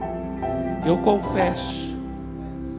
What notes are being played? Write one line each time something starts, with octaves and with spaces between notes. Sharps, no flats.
E2 E5 G5
B2 B3 E4 E5 G5
E2 F5 A5
B2 B3 E4 B5
A5
G5 B5